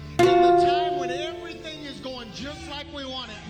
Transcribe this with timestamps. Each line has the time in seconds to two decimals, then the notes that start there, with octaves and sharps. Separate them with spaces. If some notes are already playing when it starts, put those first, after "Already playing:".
0.19 F4 F#4